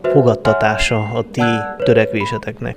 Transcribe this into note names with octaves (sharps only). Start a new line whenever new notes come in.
F#4 B4 C5 E5
C#5 E5 F#5 G#5 C6 F6
C7 F7
D5 F#5 A5 E6 F#6 G#6
B4 C#5
B5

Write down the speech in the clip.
fogadtatása a ti törekvéseteknek?